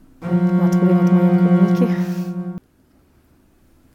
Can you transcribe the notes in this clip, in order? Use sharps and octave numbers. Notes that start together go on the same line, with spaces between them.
F3 F#3